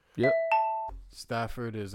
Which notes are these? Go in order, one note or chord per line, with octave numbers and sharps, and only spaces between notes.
E5
A5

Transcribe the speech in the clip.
Yep. Stafford is.